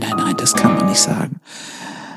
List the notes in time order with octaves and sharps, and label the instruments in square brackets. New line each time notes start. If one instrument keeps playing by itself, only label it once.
[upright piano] D#6
[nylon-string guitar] G#3 B3 D#4 F#4 D5 [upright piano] D6
[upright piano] D6